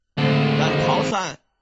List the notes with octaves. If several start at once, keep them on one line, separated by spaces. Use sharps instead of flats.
A2 D3 G#3 A3 C4 A4
D#2 D#3 F3 D#4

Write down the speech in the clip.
但逃散